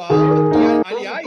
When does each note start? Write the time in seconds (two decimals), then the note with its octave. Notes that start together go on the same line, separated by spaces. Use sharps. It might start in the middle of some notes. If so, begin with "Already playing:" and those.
0.10 D#3 G#4
0.30 A#4
0.51 A#3 D#4 D#5